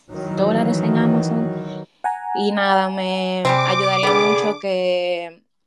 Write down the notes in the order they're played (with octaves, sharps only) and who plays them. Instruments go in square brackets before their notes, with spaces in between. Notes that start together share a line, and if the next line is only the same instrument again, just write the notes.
[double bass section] D#3 E3 F#3
[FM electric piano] F#5 G#5 A#5
[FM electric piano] C3 [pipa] G3 G#3 C4 [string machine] D6
[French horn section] D3 D4 G#4 [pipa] G3 B3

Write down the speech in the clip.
dólares en Amazon y nada, me ayudaría mucho que